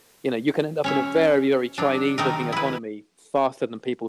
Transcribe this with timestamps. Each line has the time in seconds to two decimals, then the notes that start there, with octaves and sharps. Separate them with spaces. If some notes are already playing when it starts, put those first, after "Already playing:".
0.84 C#4 C#5 E5
1.78 F#3 D4
2.18 D#3 A3 A#4
2.52 E4 B4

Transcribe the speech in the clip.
you know, you can end up in a very, very Chinese-looking economy faster than people